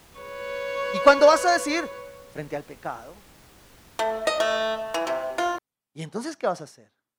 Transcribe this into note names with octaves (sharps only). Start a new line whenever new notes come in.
B4 C#5
A3
D#5
A3
E3
C3
F4